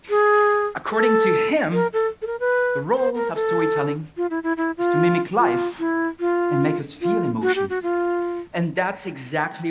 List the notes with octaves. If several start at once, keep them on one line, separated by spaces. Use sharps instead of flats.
G#4
A4
A#4
A4
A4
A#4
B4
C5
A#4
A4
F4
E4
E4
E4
F4
F4
E4
F4
F4
F#4
G4
F#4
F4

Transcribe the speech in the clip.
According to him, the role of storytelling is to mimic life and make us feel emotions. And that's exactly